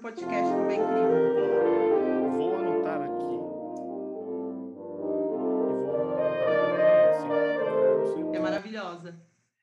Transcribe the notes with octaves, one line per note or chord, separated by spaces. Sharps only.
F2 C3 F3 A3 F4
D#4 G4
C3 F3 C4 D#4 F4 A4
G4 A#4
G2 D3 F3 A#3 D4 G4 A#4
F4 A4
F2 D3 F3 C4 D#4 G4
F4 A4
A2 G3 D4 F4 A4
F4
F2 D3 G3 A#3 D#4
D#4
A#2 G3 C4 D#4 F4
D#4 G4
A2 G3 C4 F4 A4
G2 F3 A#3 D4
D#4 G4
C3 G3 C4 D#4 F4 A4
G4 A#4
F2 C3 D#3 A#4 D5
C5 D#5
D3 F3 A#3 D#4 A#4 D5
C5 D#5
D#3 A#3 D4
A#4 D5
C3 D#3 A3 A4 C5
G4 A#4
G2 F3 A#3 D#4